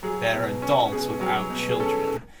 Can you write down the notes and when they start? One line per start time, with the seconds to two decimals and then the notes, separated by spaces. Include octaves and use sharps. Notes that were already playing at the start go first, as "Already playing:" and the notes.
0.03 F#3 G#4
0.33 B2
0.62 C#4
0.91 B2 G#4
1.21 F#3
1.50 B2
1.69 G#4
1.80 C#4 A4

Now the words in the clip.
that are adults without children.